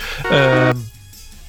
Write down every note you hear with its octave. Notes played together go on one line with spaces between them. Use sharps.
F#4 A#4
D#4 F#4